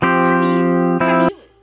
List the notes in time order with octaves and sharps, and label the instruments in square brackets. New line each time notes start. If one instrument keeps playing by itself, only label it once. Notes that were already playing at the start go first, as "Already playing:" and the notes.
[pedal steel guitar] F3 C4 G4 C5
F3 C4 E4